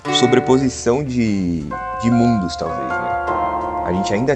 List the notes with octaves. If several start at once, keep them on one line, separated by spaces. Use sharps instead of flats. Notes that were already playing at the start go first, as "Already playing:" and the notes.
D3 F#4
C5 F#5
F5
B3 C#5
F3 F5
A2 D#3 F3 C6